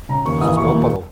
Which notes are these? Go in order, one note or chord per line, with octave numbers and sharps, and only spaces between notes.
C#3 A#5
D#2 C#6
E3 D#6
D#2 C#6
A#2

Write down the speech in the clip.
Aha, odpadol.